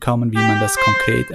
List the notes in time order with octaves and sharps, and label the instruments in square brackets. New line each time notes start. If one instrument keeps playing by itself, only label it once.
[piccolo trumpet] G4
C5